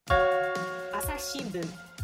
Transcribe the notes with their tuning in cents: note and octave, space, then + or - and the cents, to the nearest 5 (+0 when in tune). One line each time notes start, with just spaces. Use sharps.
F#4 +0 C#5 +0 F5 +20